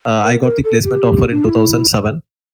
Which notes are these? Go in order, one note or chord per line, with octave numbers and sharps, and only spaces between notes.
A#4
A#4
A4
G4
D4
F4
E4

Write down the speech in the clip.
uh, i got the placement offer in 2007